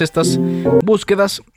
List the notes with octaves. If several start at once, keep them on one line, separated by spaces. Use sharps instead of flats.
C3 F3
C3 A#4 C#5